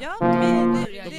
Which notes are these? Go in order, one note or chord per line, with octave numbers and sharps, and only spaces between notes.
C#3 F3 F#3 A#3 D#4